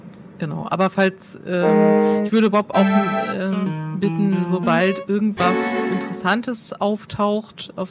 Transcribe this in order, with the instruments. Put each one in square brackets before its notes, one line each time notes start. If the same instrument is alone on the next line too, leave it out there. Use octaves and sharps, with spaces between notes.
[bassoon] D#3 [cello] G#3
[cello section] G3 A4 [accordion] E5 G5 E6
[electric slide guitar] G#3
D#3
E3
F3
A#3
C#5
[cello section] G#3 A#3 B3 C#4 F#4 A4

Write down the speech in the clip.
Genau, aber falls, ähm, ich würde Bob auch ähm, bitten, sobald irgendwas Interessantes auftaucht auf